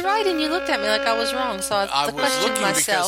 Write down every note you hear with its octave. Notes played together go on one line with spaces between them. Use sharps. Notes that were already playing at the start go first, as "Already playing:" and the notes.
C#4
C4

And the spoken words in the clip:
right, and you looked at me like I was wrong. So I, I was looking myself.